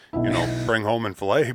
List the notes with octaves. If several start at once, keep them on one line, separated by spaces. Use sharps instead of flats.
B1 B2 B3 E4